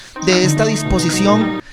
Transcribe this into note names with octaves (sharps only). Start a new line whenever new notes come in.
C4 D#4
F3
D3
A3
A3 D#4
B2
B2
F#3
A#2
G3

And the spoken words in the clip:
de esta disposición,